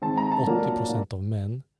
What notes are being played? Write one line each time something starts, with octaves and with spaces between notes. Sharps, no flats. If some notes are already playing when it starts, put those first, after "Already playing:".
D#3 G#3 C4 A5
A#5
A5
F#3 A#3 D4 F4
A#2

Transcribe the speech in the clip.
80% av män